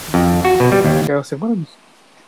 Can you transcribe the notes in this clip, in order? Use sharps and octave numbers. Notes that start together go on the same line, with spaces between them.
F2
F#4
B2
G3
D#2